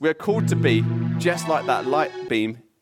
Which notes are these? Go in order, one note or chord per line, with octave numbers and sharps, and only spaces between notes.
A#2 E3
E5 G5 A5 B5 C#6
F#4 G#5